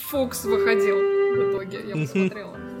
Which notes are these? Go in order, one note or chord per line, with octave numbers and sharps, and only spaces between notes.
G4